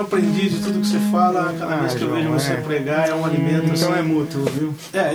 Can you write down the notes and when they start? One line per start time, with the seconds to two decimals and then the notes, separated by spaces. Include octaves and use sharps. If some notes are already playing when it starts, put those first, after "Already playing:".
0.16 G#3
0.56 G#3
1.33 E3
1.73 D#3
2.91 E3